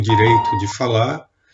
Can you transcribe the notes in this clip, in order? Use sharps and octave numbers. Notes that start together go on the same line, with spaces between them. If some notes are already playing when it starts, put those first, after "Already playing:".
A#5
A#5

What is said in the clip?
direito de falar